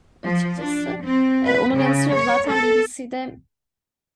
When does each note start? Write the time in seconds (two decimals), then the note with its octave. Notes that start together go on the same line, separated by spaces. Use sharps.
0.24 F3
0.59 D4
1.04 C4
1.45 B4
1.75 C#3
2.14 C#5
2.50 A4